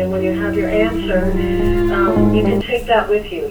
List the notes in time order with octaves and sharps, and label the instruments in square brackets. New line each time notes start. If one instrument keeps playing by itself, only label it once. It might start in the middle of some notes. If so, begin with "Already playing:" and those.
Already playing: [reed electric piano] F#2 F#3
[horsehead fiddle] E4
[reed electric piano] G3
F#3
G2 G3
[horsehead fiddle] F4
[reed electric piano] G#2 G#3
A3
G#2 G#3
G3